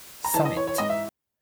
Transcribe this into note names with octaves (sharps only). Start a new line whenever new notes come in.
A#5
E3 A5
D#5
E3 C#5
C#5
G#2 D#5
E5